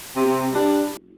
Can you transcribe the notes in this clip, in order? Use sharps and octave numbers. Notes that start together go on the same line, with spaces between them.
C3
G3 D4